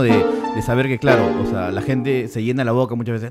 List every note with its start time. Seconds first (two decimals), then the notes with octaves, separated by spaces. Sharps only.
0.09 A#3 C4 D4 A4 A#4
0.44 A5
1.07 A#3 D4 F4 G4 G#4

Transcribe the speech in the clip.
De, de saber que, claro, o sea, la gente se llena la boca muchas veces,